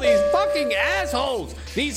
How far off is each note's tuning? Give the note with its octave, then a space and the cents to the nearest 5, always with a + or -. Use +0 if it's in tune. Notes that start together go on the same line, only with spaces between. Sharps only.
D5 -15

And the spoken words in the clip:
These fucking assholes, these